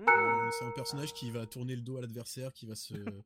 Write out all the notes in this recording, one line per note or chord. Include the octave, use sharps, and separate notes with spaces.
A#4 G#5 A#5 E6 F#6 C#7